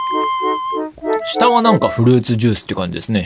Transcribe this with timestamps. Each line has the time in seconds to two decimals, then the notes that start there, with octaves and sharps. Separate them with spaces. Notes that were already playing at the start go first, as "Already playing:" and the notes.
Already playing: C6
0.10 D#4 F#4 A4
0.41 D#4 F#4 A4
0.72 D#4 F#4 A4
1.02 D#4 F#4 A4 E5
1.18 E5
1.33 D#4 A4 C5 F#5
1.63 D#4 A4 C5 E5
1.78 E5